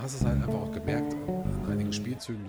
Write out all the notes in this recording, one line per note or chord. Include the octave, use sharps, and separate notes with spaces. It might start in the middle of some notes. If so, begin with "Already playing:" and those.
C#2
A3
D3
F#3
G1
G#2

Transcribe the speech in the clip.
hast es halt einfach auch gemerkt an, an einigen Spielzügen,